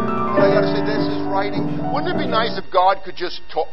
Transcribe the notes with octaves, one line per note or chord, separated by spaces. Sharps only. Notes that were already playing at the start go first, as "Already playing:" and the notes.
Already playing: C2 B2 F#3 A3 D6
E6
D6
C6
E2 D3 G3 B3 D4 D5
E5
G1 G2 D3
F#5
F#1 E2 D3
E5
F#5
B1 B2 G3 E5
E5
D5